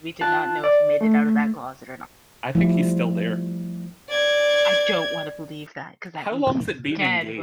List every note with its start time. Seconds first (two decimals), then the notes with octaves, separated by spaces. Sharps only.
0.21 F4 A5 F#6
0.64 D5
1.01 A3
2.55 F3 G3 A3 E4
4.09 D5 G#6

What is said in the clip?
we did not know if he made it out of that closet or not. I think he's still there. I don't want to believe that because How long's it been in game?